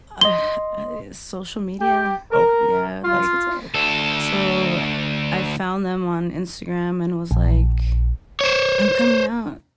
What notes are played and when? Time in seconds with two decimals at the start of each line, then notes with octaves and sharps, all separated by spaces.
0.21 D#5 C6 G7
1.82 G4 G5
2.32 A#4
3.04 F4
3.74 D2 A4
7.31 A#1
8.41 C5 C#5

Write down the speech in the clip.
uh, social media. Okay. Yeah, like what's up. so I found them on Instagram and was like, I'm coming out.